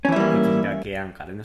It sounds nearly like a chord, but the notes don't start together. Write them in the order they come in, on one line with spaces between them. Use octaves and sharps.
C#4 E3 E4 G3 A#3